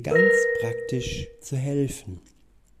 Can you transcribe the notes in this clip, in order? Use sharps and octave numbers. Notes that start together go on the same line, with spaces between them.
A#4 B4 A#6